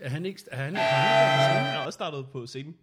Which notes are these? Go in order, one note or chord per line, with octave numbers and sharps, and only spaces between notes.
C#3 E5 G5 A5